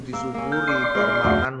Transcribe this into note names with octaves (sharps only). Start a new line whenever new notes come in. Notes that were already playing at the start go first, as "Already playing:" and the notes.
A#3 A#4 E6
A#3 C#4
F6 G6
D5 C6
G#3 E4 F6
F1 D2 F3 F#4 E5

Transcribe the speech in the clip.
disyukuri bar mangan